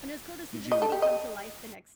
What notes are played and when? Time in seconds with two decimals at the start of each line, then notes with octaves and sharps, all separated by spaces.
0.72 D#5
0.82 A4
0.92 G4
1.02 D#5